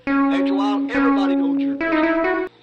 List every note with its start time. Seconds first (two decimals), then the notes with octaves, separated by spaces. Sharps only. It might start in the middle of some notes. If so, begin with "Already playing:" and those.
0.07 C#4
0.95 C#4
1.81 E4
1.92 D#4
2.03 E4
2.24 F#4